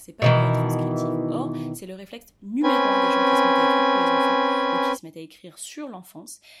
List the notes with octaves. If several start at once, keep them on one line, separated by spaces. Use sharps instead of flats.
B2 D#3 E3
C4 C#4 B4 G#5